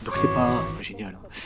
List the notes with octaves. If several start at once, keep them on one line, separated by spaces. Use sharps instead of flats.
G#1 F#2 E3 C#5 C#6 D6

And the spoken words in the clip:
Donc c'est pas, pas génial, hein.